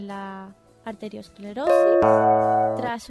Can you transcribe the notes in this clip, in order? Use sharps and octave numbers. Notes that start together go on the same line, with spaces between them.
F4 C#5 D#5
A2 F#5